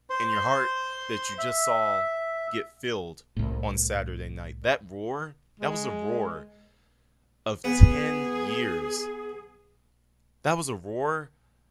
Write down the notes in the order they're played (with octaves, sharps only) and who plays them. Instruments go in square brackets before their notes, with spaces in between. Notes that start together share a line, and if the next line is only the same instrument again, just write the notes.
[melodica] C5 C6
E5
[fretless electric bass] C2 A2
[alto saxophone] G#3
[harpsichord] B3 [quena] G#4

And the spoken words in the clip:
in your heart that you just saw get filled on Saturday night. That roar, that was a roar of 10 years. That was a roar